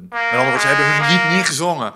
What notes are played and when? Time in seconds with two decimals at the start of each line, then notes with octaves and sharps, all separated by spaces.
0.13 A#3
0.56 G#3
1.00 A#3